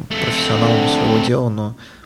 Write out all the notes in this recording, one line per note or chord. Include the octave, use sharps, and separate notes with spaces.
A3 C4
D3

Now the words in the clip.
профессионалами своего дела, но